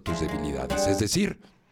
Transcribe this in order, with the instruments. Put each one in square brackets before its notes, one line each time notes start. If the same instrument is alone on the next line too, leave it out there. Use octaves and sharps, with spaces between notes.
[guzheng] E3 F3 G#3 F4 E5
G#3 A#3
G3 C4 D4 G#4 F#5 A5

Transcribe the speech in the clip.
tus debilidades, es decir,